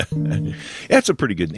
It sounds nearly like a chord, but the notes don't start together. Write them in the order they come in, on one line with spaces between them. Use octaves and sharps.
D#3 D4 A3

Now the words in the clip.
That's a pretty good.